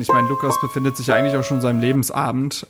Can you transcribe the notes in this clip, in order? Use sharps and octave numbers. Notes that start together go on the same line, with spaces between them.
C5
C#6
C#5 E5 D#6